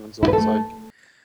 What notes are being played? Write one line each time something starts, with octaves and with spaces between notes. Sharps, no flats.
E4
B4
A4
A3